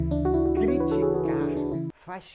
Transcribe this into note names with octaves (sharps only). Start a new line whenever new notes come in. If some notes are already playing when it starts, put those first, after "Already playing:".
Already playing: D2 C#3 E3 E4
D4
F#4
E4
F#4
F#4
C#5
B4
A4
G#4
F#4
E4
D4
D4
C#3 E3 E4